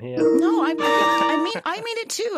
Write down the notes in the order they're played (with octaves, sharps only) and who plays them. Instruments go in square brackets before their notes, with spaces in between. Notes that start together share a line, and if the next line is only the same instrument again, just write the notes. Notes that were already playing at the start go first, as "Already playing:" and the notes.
[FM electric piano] D#4 E4 A#4
[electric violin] D5 A#5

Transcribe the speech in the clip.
here? No, I, I think I mean I mean it too.